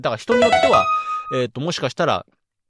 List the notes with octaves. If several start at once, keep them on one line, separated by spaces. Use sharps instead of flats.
B4
E5
F#5
E5
D#6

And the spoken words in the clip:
だから人によっては、えっ、と、もしかしたら、